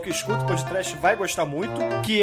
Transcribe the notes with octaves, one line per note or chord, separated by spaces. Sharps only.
E5
C3
A#4
G4
F4
F4
F4
A#2 F4
E4
G4